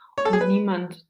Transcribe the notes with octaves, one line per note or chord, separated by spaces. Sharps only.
C#5
A4
G#4
B4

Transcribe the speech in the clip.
und niemand